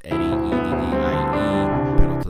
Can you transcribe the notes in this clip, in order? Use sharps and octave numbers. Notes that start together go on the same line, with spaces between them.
D2 E4
D2
D2 B3
D2
G3 C4
D3
D3 D4
G3
C2
E3